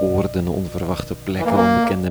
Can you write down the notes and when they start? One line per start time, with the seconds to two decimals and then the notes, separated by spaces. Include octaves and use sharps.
1.40 E3
1.45 A#3
1.51 E3
1.57 A#3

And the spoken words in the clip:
oorden, onverwachte plekken, onbekende